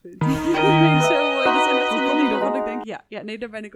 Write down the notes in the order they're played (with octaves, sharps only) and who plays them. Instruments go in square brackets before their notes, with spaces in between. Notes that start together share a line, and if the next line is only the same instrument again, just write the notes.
[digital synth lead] D#3 [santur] B5
[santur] A#4 G5 [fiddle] D#5
[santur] B4 E5
[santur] D#4 F#4 C6 [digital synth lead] B4
[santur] G#3 A#5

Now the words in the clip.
vindt. Die vind ik zo mooi. Dat zijn echt van die dingen waarvan ik denk, ja, ja, nee, daar ben ik